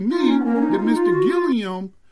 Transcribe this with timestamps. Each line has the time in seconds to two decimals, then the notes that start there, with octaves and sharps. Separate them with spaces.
0.10 F4
0.19 D#4
0.28 C#4
0.40 B3
0.45 A#3
0.56 C#4
0.61 D#4
0.72 F4
0.78 D#4
0.95 F4
1.12 F#4
1.28 F4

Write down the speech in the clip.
me that Mr. Gilliam,